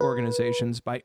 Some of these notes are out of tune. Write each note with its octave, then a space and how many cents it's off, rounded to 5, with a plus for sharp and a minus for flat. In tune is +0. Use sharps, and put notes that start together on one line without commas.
B4 -25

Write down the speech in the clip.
organizations by